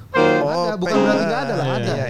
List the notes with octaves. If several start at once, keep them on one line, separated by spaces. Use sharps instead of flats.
D#3 F#3 A#3 F4 C5
C#3 G#3 C4 D#4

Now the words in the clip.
Oh, ada bukan berarti nggak ada lah eh, ada iya, iya.